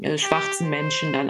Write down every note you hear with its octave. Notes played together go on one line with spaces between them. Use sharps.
G4
C5